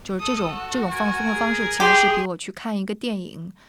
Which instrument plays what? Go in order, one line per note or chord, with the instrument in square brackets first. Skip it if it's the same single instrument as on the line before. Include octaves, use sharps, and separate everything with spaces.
[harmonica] A4 [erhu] D#6
[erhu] F#4
[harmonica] A#4 G#5
[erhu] G#4
[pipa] G4 [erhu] G#4 [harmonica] G5 C6